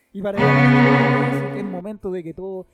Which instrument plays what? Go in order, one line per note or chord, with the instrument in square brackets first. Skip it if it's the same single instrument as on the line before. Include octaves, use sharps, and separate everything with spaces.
[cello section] C#3 B3